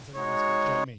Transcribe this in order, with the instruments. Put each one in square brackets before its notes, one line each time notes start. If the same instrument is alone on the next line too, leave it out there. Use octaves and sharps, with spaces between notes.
[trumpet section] G#3 D#4 F#4 C#5